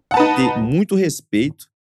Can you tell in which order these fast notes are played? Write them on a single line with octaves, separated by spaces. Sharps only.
F#5 A5 B4 D#4